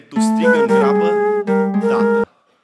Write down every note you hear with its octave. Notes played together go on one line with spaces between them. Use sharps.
A3
G#3 B4
A#4
G3 A#4
G#4
G#3
G3 A#4
G#3
A#4
G#3